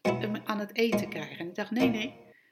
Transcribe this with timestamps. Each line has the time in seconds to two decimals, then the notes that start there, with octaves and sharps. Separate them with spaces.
0.05 B2 G#3 B3 E4
0.93 A#2 G#3 D#4
1.80 A#2 A#3 D#4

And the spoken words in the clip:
hem aan het eten krijgen. En ik dacht, nee, nee.